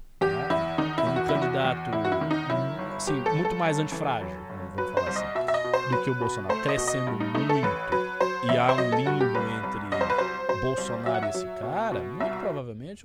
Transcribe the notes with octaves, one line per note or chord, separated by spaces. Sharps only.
E2 G4
E2 E4
D#3 D#4
E4
E2
F#4
E4
E2
F#4
E2
E2 E4
F#4
E4
D#3
D#4
F#2 E4
G1
G1 G4
A4
G1
A4
G1
E3
F#2
G1
F#3 B4
C5
C2
D#5
B2 E5
E5
D#5
B2
C5
F#3 B4
B2
A3 C5
D#5
B2
D#5
G2
D#4
A3 D#4
A4
A1 B4
F#3 B4
F#3 C5
A1 E5
C5
F#3 D#5
A4
G2 F#4
G4
C2 B4
C2
C2 D#5
C5
B4
F#3 C5
F#3 C5
C2
F#3 E5
F#5
E5
F#3
B2
B2
C2 E5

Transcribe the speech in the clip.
né? um candidato assim, muito mais antifrágil, vamos falar assim, do que o Bolsonaro, crescendo muito e há um limbo entre Bolsonaro e esse cara, muito provavelmente